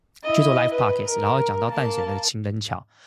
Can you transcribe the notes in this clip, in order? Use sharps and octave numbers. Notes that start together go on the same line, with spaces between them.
E4 D#5
B4
A#4
A#3 A5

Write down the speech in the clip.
去做 live podcast，然后讲到淡水那个情人桥，